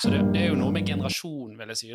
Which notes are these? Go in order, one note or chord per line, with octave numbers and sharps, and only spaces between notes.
A#1 G2 G3 A#3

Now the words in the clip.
Så det, det er jo noe med generasjon, vil jeg si.